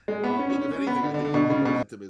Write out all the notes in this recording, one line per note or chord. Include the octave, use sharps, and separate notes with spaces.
G#3
B3
C#4
C#4
C#4
C#4
B3
D3
D3
D3
B2
C#3
B2